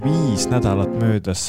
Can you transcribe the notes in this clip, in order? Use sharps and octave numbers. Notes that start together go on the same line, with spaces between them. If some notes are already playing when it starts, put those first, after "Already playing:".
Already playing: C3 G#3 C4 G#4
G#4
C3 G#3 C4 F4
F4
G#4
A#2 F3 C4 F4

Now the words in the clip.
viis nädalat möödas